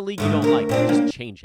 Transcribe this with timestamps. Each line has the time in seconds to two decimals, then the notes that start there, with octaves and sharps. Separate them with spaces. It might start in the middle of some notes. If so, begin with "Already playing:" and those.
0.18 D2 G#2 A3
0.42 D2 A#4
0.69 A#2 C4 D4
0.89 A#3